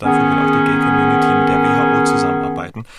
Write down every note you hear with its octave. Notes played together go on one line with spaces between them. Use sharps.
D#3 B3 C#4 G#4